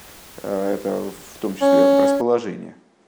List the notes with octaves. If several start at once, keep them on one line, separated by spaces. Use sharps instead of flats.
C#4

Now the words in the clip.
это в том числе расположение